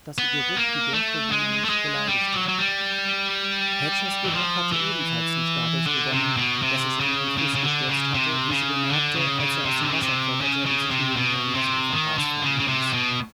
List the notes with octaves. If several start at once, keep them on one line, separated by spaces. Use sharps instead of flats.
B3
A#3
A3
G#3
A3
G#3
G3
F#3
F#3
G3
E3
F3
E3
D3
C3
B2
C3
C#3
C#3
C#3
D3
C#3
C3
C#3
D3
C#3
C#3
C3
D3
C#3
C3
C#3
C#3
C3
B2
C3
D#3
D3
C#3
C#3
C3
B2